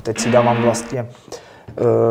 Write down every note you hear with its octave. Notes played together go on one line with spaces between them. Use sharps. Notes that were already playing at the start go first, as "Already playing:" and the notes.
A2 A#3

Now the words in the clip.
Teď si dávám vlastně, e,